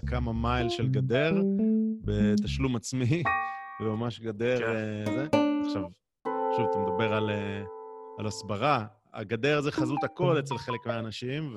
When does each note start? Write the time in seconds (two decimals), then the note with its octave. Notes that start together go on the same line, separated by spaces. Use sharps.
0.03 C#2
0.35 C#2
0.60 F4
0.82 C3
1.14 E5
1.31 G3
1.59 A3
2.04 G#1
2.20 G#3
2.47 C#2
3.25 G5 C#6 D6 A#6 D#7
5.06 D#4
5.33 D4
6.25 C4 A4 B4
9.78 D#4
9.97 G5
10.23 C#3
10.51 A#5
10.70 B5
10.89 D5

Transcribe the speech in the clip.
כמה מייל של גדר, בתשלום עצמי, וממש גדר כן. אה, זה. עכשיו, שוב, אתה מדבר על, אה, על הסברה. הגדר זה חזות הכל אצל חלק מהאנשים,